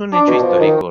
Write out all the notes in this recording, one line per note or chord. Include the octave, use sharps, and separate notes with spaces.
D4
B2
F3
D#3